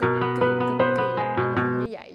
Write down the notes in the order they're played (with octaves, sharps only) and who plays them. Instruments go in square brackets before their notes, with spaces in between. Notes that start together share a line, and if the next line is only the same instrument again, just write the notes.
[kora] B2 [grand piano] A#4
[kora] B3
[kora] B3 [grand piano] B4
[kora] B3
[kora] B3 [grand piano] C5
[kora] B3
G#3
B2
B2